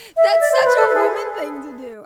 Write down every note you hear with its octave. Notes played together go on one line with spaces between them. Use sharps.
E5
E5
D5
C5
B4
A4
B4
G#4